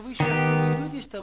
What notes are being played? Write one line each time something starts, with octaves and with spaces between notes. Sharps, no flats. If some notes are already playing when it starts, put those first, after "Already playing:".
D#3 B3 G4